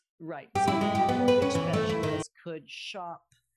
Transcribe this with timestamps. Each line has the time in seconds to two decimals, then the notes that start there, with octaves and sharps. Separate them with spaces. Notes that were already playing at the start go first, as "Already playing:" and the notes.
0.55 G4
0.68 E4
0.81 G#3
0.95 G4
1.09 B3
1.28 B4
1.42 C#4
1.55 E3
1.73 A3
1.89 E4
2.03 D#3